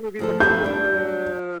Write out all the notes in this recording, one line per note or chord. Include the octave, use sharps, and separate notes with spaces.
D2 F3 A4
F2 B4 E5 G6
G3 D4